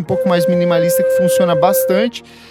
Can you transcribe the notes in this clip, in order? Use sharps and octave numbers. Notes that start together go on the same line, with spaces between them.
C5
C5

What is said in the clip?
um pouco mais minimalista, que funciona bastante.